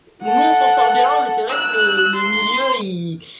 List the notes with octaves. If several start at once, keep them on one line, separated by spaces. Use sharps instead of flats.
A4 F#5
E6 F#6
C6